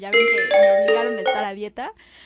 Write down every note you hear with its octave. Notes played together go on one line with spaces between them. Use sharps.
A#4 C7
D7
C7
A6
D5 G5
A#6
A4 A#6
C5 G5